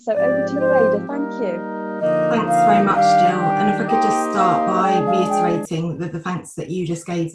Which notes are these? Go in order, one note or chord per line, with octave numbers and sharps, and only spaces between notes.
G#2 F3 C4 G4 D5
D5
C5
G3 A#3 D#4 A#4
D3 F3 A#3 D#4 D#5
F5
D#3 G3 D4 G4 F5
G5
A#3 D#4 G4 C5 D#5 G5
F5
F5
F3 G#3 D4 G#4 G5
F5
G5